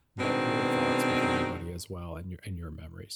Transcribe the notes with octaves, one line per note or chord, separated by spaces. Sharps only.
B2 D#3 G#3 B3 C4 D4